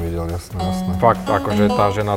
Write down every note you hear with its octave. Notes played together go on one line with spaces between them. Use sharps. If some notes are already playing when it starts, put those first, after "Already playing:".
F#3
C#4
G#3
B3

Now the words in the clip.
videl, jasné, jasné. Fakt, akože tá žena